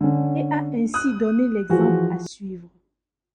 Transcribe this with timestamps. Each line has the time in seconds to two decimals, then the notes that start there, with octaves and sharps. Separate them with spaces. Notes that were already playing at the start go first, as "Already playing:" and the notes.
0.01 D3 C#4
0.94 D#6 F#6
1.69 E3 F3 F4 F#4 G#4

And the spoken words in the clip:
et a ainsi donné l'exemple à suivre.